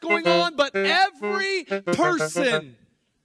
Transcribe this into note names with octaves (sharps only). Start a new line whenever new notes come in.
G#3
F3
G3
G#3
G3
F3
D#3
D#3
F3
D#3